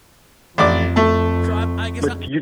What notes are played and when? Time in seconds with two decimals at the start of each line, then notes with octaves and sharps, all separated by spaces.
0.58 A1 F2 D5 D6
0.96 A3 A5